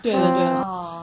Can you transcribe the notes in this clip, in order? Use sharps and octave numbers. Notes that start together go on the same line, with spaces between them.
F3 C4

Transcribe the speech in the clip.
对对对，哦。